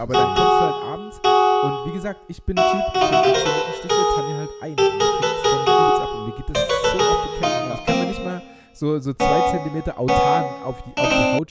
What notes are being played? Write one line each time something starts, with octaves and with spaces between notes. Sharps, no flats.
F#4 G#4
F#4 G#4
F#4 G#4
E4 F#4
F#4
D#4 F4
E4 F#4
F4 G4
A#4 C5
A4 B4
G#4 A#4
G4 A4
G#4 A#4
A4 B4
G#4 A#4
F#4 G#4
C5 D5
B4 C#5
A4 B4
G#4 A#4
D#4 F4
A#3 C4
B3 C#4
B3 C#4
D4
D#4
C4 D4